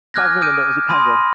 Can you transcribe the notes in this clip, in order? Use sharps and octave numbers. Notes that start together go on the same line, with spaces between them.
G#5 D6 F6 F#6 G#6 A#6
D#6 F6 G6 D7 D#7
G#5 B5 C6 D#6 A#6 D#7